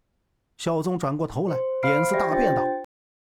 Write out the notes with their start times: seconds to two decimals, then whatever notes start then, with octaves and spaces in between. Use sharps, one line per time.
1.48 C5
1.83 C5 F5 B5 F6 C7 D7
2.14 G4 D5 E5 G5 A#6
2.31 D4 F4 C5 G5 A6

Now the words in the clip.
孝宗转过头来，脸色大变，道。